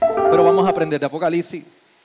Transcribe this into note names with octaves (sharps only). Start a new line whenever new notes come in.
E5
A4
G4
F5
G4